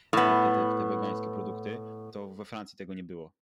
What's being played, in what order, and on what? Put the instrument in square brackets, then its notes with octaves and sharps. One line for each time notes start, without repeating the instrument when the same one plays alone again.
[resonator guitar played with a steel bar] A2 B3